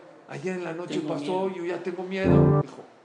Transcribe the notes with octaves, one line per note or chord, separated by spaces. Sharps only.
F2 D3 G3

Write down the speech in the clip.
ayer en la noche Tengo pasó, miedo. yo ya tengo miedo. Dijo,